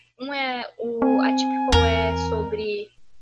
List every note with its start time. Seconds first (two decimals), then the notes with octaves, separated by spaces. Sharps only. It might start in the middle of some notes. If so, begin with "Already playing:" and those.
1.02 C4 G#5
1.72 E2 A#4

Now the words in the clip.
Um é o atípico é sobre